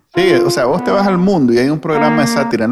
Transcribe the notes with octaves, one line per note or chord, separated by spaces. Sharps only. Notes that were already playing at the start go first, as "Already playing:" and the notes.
F4
B3
A#3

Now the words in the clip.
Sí, o sea, vos te vas al mundo y hay un programa de sátira en